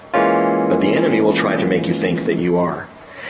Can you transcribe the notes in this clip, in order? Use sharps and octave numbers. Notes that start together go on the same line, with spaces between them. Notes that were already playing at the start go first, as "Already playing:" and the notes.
E3 G#3 A#3 C#4 F4